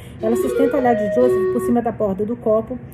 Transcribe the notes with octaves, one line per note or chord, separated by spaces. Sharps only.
F4
F#4
G#4
B4
A#4
B4
D#5
F#4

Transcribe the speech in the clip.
Ela sustenta o olhar de Joseph por cima da borda do copo,